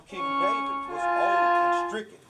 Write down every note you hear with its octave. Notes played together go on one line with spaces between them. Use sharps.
C#4 C#6
F4 G#5 A5